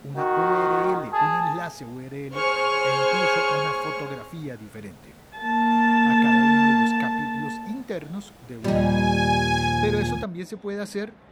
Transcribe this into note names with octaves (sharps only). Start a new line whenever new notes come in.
D#3 F#4
G#4 A5
G#4 C5 C#5 C#6 F6
A#3 A5
D#2 A#2 F3 G3 D#4 G#5